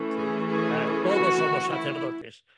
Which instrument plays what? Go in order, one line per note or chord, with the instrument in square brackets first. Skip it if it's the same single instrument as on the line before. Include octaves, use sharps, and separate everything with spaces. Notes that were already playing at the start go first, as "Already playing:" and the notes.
Already playing: [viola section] E3 A3 C#4
G#4
G#4
F#4
E4